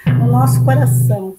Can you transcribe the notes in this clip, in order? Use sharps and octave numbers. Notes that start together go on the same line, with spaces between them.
B2 D3 D#3 F3